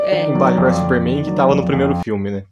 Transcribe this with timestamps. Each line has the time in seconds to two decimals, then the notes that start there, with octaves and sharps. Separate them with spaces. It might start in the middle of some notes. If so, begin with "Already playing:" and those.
Already playing: D5
0.12 D#3
0.35 F#3
0.58 F2
0.82 F2
1.05 D#3
1.27 F#3
1.50 F2
1.73 F2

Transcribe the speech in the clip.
É, Em Batman vs Superman, que tava no primeiro filme, né?